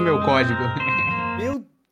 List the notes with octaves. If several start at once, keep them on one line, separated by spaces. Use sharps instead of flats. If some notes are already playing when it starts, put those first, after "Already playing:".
Already playing: F#2 G#3
C4
A#4
G#2 C5
F#2
F2
A#3
F#2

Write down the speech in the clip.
o meu código. Meu